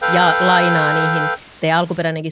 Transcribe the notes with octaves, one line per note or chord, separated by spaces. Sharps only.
A4 B4 F5 G5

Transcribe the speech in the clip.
ja lainaa niihin, teidän alkuperäinenkin